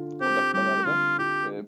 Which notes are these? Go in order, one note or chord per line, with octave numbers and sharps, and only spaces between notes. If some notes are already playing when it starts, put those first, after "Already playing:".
Already playing: D3 F4
C4 G4
G3 G4
D3 F4
F4 G4